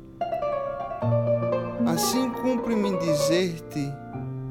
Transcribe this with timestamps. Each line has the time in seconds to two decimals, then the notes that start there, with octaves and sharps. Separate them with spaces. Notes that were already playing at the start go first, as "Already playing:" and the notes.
0.21 F5
0.32 E5
0.42 D5
0.52 C#5
0.80 F5
0.90 E5
1.02 D#5
1.11 D5
1.27 D5
1.42 D5
1.52 C5
1.96 G#4
2.03 G4
2.13 A#4
2.33 A#4
2.58 B4
2.63 C5
2.73 B4
2.83 B4
2.93 C#5
3.07 D5
3.20 C#5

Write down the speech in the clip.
Assim cumpre-me dizer-te,